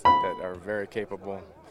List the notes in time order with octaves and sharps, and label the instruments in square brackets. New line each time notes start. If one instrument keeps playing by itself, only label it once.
[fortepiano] B5